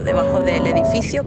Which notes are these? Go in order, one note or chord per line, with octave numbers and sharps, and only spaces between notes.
F#1 C#5
C3
F#1 D5
F#1 E5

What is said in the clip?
debajo del edificio